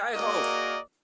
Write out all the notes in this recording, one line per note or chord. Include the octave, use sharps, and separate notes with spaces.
A#3 F#4 G#4 A#4 D5 D#5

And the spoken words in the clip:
eigen oog.